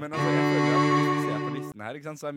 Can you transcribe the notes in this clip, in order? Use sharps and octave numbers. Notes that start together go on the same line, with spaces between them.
D3 F#4